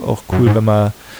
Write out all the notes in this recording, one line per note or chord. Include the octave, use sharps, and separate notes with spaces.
F#2
G#2